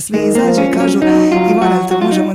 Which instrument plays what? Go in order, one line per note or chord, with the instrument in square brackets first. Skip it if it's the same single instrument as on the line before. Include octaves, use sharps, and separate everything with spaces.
[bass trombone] D#3 [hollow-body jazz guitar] G#3
[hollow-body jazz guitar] A#3
[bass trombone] F3
[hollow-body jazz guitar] C#4
[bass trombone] F#3
[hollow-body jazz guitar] C#4
[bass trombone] F#3 [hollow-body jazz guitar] D#4
[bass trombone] F#3 [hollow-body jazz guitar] F4
[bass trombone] F#3 [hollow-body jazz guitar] F#4
[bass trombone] F#3 [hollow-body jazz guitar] F#4
[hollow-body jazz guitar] F4
D#4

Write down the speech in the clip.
svi izađu i kažu Ivana jel te možemo